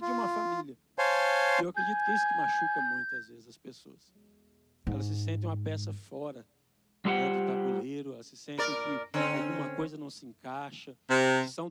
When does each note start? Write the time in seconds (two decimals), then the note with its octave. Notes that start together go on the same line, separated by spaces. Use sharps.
0.01 F4
0.98 C5 C#5 F5 G#5 A5 C6
1.76 G#5 G6
4.87 G#2
7.05 G3 F4 G4 C5 F#5 G5
8.58 A#2 A#4 D5
9.14 D3 C4 C#4
11.10 C3